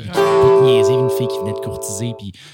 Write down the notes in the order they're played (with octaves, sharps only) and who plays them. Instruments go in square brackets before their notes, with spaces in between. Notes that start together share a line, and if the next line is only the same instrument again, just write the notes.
[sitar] A2 G4